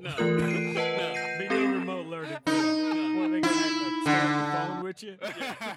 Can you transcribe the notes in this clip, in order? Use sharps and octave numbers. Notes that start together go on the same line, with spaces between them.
E3 A3 F4 A#4 F#6
C7 D7 D#7
B4 D#5 F#5 A5
G6 A#6 C7 D#7
C4 G4 A4 A#6 E7
D#4
E4
D3